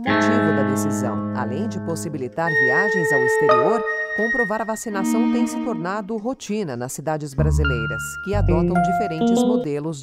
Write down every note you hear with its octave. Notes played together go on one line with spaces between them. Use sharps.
G#2 A3
A4 A#6
D#5 D#6
A#6
A#3 D#4
D2
F6
G1
F3
F5
A#3
B3